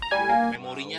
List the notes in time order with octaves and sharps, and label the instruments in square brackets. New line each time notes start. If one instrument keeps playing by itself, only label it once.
[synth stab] A#5
G3 G#5
A#3